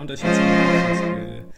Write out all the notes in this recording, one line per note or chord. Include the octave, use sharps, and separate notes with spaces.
F3 G#3 C#4 F4 C5 D#5